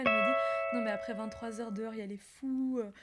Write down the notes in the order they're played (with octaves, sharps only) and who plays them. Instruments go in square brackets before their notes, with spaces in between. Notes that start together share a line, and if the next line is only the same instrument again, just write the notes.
[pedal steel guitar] C#5 E5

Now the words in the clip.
Elle me dit Non, mais après 23 heures dehors, il y a les fous.